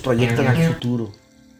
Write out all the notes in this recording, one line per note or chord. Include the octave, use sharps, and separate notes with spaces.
A#2
A#2
E3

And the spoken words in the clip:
proyectan al futuro.